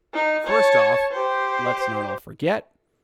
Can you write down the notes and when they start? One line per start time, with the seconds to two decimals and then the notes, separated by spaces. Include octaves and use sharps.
0.14 D#4
0.46 C#5 A5
1.12 G4 C5